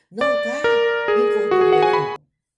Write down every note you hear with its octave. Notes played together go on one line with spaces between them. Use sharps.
D5
A#4
G#4
F#4
G#4
F#5
G#5
B5